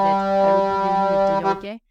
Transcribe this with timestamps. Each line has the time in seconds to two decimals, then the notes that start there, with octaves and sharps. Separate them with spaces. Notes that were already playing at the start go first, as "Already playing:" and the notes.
Already playing: G3
1.43 G3